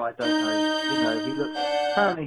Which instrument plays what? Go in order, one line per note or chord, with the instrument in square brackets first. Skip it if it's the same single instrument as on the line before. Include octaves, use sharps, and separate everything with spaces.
[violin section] D#4 G6
D4 F#5 G6